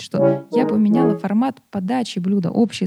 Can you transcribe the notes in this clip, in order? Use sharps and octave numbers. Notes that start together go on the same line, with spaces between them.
C#3 G3 C#4 E4
D#3 G#3 D#4 A#4
E3 G#3 C#4 G#4 C#5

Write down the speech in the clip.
что я поменяла формат подачи блюда, общие